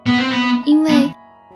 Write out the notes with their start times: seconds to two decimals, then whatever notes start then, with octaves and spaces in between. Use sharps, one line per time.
0.06 B3
0.18 C4
0.31 B3
0.89 B3